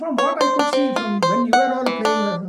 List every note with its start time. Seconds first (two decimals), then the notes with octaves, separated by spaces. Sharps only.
0.18 C#5
0.41 C5
0.59 D4
0.73 C4
0.96 F4
1.23 C5
1.53 F#5
1.86 E3
2.05 D4